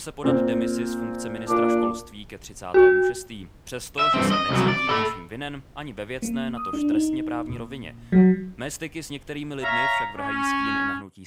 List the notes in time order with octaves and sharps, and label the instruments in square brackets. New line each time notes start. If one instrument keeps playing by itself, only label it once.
[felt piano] A#2 C4
[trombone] A#2 [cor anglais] D4
[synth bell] F#4
[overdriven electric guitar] E5
G2 C4
D#5
C2 F#3
D5
A4 B5
[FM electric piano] A#3
D#6
D4
D#4
A#2
F#3
[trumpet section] C#5 E5 F5 A#5
C#4